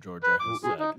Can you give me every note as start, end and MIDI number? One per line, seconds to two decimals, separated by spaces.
0.23 0.36 71
0.40 0.57 86
0.63 0.74 68
0.79 0.90 63